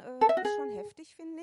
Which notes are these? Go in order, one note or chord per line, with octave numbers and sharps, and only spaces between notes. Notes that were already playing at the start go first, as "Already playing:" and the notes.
A4
E5
F#4
G#4